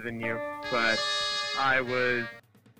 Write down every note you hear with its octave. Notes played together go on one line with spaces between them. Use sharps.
D4
G#4
D5
A#3